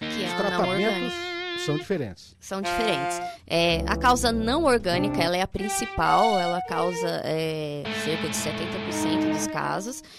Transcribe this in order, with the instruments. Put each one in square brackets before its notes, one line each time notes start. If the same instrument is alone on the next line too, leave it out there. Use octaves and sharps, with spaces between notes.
[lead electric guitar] A#3 D#4
A4
F4
[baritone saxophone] F3 [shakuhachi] F5
[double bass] C#2 E3
B1
C3 D4
[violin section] G4
F#5
A#4
[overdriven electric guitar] G#2 A3
[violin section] D#4